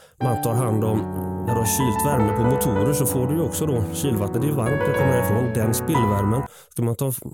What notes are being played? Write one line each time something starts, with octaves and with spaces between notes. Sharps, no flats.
D3 G5
F#3
F#2
F#2
D2 A5
A5
D2 B5
A5
C#2 B4
A4
B4
G3 B4
D3 B4
F#2
E2
E2
F#3
A2
G1 C#5
B4
F#2 C#5
A3
B2
C#2 B5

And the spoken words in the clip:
Man tar hand om, när du har kylt värme på motorer så får du också då kylvattnet, det är varmt när det kommer därifrån. Den spillvärmen ska man ta